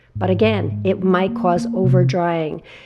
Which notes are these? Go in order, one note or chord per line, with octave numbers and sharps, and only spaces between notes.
G#2
G#2
G#3
G#3
A#3
A#3
C3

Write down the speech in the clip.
but again, it might cause over drying.